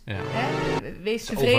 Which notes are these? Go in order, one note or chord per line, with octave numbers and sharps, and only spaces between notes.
C3 D#3 F#3 A4
A#4